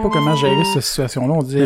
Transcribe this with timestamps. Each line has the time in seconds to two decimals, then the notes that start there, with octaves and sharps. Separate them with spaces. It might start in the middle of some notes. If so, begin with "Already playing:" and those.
Already playing: A3
0.10 C6
0.28 B5
0.46 G3 A#5